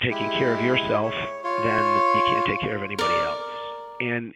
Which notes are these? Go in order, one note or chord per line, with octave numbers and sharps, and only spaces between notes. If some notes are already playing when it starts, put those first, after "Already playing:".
G#3 E4 G4
C#5
F4 C#5
A#4 D5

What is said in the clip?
taking care of yourself, then you can't take care of anybody else and